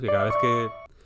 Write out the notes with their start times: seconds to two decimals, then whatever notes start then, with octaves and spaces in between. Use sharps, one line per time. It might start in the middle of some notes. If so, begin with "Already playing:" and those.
0.08 D5
0.19 E5
0.30 C#6